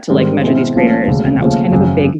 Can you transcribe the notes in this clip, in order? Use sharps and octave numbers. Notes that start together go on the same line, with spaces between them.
G#2 D#3 G3 C4
B2 G#3 C4 E4
A#1 A#2 F3 A3 C#4
E1 D2 C#3
D#2 C#3 F3 A3 C#4
G#1 F#2 C#3